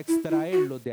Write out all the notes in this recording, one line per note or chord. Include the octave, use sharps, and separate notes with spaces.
E4
E4
F#4